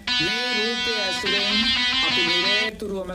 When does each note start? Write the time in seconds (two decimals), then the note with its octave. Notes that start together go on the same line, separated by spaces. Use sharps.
0.08 B3
1.27 C4
1.39 B3
1.52 C4
1.64 C4
1.77 B3
1.94 C4
2.11 B3
2.28 B3
2.45 B3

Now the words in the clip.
මේ රූපය ඇසුරෙන් අපි නිරේතුරුවම